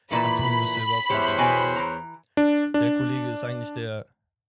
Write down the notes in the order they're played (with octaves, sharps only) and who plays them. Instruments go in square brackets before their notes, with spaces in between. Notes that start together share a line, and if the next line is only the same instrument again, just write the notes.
[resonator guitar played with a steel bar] A#2 E3 A3 [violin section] B5
[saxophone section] E2 C5 C#5 [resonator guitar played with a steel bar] G4 E5
[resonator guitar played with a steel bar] B2 G5 G#5
E3 A#5
[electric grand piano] D4
D4